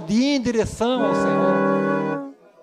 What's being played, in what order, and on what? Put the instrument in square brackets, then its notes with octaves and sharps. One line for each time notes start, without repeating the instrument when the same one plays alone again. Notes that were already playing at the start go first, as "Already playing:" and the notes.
[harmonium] D#3 B4 [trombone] G3 [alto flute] C#4